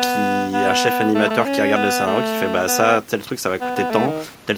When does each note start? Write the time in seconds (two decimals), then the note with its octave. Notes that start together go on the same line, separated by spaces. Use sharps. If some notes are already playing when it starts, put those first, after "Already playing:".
Already playing: B3
0.53 B3
1.15 A3
1.30 A3
1.45 C#4
1.76 B3
2.07 A3
2.68 B3
3.61 B3
3.76 B3
3.91 A3
4.07 D#3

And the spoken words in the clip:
qui, un chef animateur qui regarde le scénario, qui fait, bah ça, tel truc, ça va coûter tant, tel